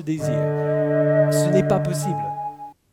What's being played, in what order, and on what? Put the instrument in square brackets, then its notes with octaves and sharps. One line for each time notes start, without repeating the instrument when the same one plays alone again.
[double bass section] D3 [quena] D#5
[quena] G#5